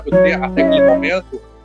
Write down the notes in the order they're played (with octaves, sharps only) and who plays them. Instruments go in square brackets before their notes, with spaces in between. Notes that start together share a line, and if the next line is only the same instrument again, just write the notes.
[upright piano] F#3 [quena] C#5
[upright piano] C#4 E4 [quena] E5
[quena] D#5
C#5
D#5